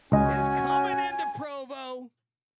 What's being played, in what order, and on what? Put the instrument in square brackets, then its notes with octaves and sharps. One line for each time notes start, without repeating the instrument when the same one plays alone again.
[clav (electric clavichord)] C#2 D#5 [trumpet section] C#4 F#4 [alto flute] G#5